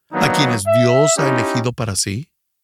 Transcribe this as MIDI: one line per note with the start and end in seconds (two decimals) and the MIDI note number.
0.13 0.54 51
0.13 0.54 54
0.13 0.54 58
0.13 0.54 59
0.13 0.54 62
0.13 0.54 63
0.67 1.13 76
1.17 1.61 61
1.17 1.61 63
1.17 1.61 64
1.17 1.61 67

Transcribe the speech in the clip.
a quienes Dios ha elegido para sí?